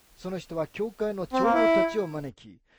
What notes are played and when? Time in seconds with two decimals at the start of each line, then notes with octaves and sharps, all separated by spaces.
1.33 C4
1.43 A#3
1.53 E4